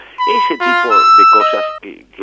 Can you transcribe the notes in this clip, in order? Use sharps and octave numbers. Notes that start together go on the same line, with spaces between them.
B5
F4
E6
D#5